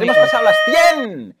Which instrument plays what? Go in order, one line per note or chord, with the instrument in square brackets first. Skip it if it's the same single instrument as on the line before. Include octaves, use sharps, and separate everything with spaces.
[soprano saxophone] D#5